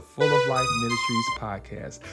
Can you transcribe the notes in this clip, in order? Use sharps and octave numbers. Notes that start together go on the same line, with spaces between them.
B4
D#6
C6